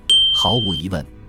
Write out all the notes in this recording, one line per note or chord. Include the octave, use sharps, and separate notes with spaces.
G7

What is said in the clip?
毫无疑问，